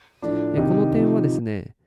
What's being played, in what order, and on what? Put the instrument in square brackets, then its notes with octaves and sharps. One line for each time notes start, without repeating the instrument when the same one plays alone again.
[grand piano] A2 F3 D4
C3 D#3 D#4 G4
C3 F3